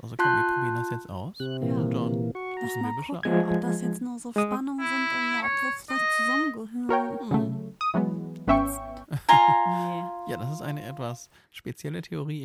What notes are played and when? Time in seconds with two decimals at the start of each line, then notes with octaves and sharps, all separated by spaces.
0.19 F4 A5 C6 F#6 G6
1.40 C3 F#6
1.62 A#2 E3 A#3
2.35 F#4 C#6
2.57 A#5
3.23 F3 G#3 G#6
4.36 G#3 D#6
4.80 E4
5.42 C#5
5.90 D#5
6.89 F#4 A#4 C#5 G5
7.31 C#3 F#3 A3
7.81 D#6
7.94 E3 F#3 G#3 B3
8.47 G#1 B3 C#4 E5 G5 C#6
9.29 F4 G#5 A#5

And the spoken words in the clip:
Also komm, wir probieren das jetzt aus. Ja. Und dann Lass mal gucken, ob das jetzt nur so Spannungen sind oder ob wir vielleicht zusammengehören. Hm. Ätzend. nee. Ja, das ist eine etwas spezielle Theorie.